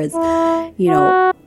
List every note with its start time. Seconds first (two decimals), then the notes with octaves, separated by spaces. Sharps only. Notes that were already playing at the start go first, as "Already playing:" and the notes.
0.15 E4
0.89 F#4